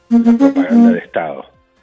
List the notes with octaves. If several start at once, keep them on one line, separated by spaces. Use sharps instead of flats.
A#3
A#3
C#4
C#4
A#3